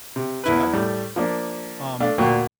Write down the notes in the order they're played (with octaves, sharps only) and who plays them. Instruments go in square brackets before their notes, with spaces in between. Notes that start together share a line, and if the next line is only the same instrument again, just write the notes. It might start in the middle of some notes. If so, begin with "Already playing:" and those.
[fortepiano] C3
E2 E4 B4
A2 G3 A3
F3 A#3 D4
A3 D4 F5
D2 A#2 F#3 A#3 G5 C#6